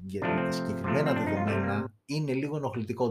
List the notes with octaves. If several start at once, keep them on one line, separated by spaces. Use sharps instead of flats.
C3 F3 A3 D4
C4
C3 F3 A3
C4
D4
D#4
F4
C3 G3 A3
A#3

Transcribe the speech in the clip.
με τα συγκεκριμένα δεδομένα είναι λίγο ενοχλητικό.